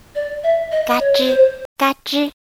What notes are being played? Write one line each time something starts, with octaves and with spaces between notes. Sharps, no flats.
D5
E5
D#5
C#5
C5